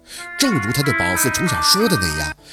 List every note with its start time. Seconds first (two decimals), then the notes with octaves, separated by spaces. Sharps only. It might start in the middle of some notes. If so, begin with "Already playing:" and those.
0.19 F4
0.42 F#4
0.51 F4
0.84 E4
1.15 D#4
1.47 D4
1.80 D#4
2.12 D#4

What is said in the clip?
正如他对宝四从小说的那样，